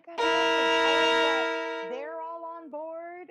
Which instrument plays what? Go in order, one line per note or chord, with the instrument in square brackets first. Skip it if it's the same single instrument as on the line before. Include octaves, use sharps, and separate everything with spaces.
[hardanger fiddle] E4 A#4